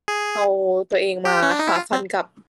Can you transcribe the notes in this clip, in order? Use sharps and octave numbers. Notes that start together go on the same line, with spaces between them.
G#4
G4
C#4
D4
D#4
E4
F4
C4